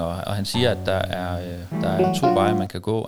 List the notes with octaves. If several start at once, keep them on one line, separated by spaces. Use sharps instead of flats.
F#2 A5
E3 G3 A3
F#3 F#4
F#3 D4 F4 F#4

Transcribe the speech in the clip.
Og, og han siger, at der er, øh, der er to veje, man kan gå.